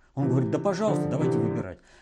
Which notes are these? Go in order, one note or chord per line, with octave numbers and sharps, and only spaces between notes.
C3 E3
D3 F3
C3 E3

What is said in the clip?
Он говорит, да пожалуйста, давайте выбирать.